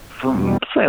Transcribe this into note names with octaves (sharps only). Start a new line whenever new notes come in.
E2 B2 G3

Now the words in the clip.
fue